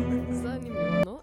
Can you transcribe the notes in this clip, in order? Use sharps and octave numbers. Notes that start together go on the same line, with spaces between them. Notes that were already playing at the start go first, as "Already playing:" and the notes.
Already playing: E2 B2 B3
F2 D3 A3 D5